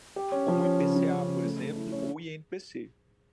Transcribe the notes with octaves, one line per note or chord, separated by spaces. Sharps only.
G4
C#4
F3
C#4
C#3
F3
C#3
C#3
A3
A3
E4
C#4